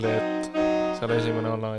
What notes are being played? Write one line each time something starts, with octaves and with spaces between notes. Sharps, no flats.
F#3 C4 D#4
F#3 C4 D#4
F2 D#3 G#3